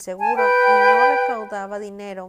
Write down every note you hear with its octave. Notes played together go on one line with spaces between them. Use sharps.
G#5 A5
B4 G5